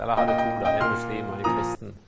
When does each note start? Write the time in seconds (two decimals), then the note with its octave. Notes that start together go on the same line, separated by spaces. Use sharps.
0.17 A#2 A#3 D#5 G5
0.28 D#5 G5
0.38 D#5 G5
0.65 D#5 G5
0.81 A#2 A#3 C6 F6
1.44 A#2 F3 A#3 A#5 D#6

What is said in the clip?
Eller jeg hadde to, da, en muslim og en kristen.